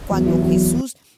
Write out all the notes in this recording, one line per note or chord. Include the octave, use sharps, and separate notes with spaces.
E2 F#3
E3
E2 F#3